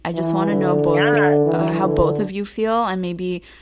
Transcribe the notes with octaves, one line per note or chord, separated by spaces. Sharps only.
E3
D3
E3
D3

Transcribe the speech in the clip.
I just want to know both Yes. uh, how both of you feel, and maybe